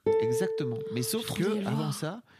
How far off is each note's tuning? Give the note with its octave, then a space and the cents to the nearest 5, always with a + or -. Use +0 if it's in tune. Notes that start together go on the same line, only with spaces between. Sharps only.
A4 +15